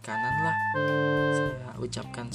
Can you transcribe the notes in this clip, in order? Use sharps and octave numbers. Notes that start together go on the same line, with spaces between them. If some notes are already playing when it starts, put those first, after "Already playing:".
A5
D3 C5